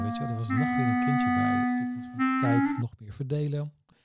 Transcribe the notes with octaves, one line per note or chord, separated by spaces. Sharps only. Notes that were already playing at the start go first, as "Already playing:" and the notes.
Already playing: A#3
C4
B3
C4
C#4
D4